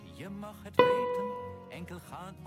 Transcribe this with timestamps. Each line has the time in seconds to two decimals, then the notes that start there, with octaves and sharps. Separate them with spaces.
0.79 B4